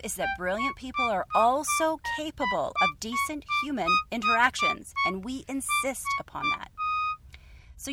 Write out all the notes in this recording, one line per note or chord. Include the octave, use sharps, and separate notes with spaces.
G5
C#6
D6
D#6
D6
A#5
B5
D6
C#6
D6
D#6
D#6
D6
C#6
D6
C#6
D6
D#6